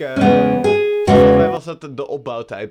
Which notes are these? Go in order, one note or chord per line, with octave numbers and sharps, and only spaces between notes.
C#4
E2 C#3 E3 G#3 B3
G#4
E2 C#3 E3 G#3 F#4